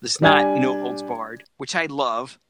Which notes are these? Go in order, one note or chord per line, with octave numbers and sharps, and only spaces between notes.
G3 D4 G#5 G#6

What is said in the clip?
This is not No Holds Barred, which I love.